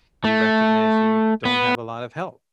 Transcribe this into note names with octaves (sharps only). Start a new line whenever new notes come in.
A3
B3